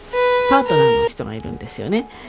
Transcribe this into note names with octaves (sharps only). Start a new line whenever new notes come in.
B4
A#4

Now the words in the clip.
パートナーの人がいるんですよね。